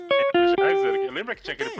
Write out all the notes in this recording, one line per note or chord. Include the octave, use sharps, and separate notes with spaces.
C#5
F4
G4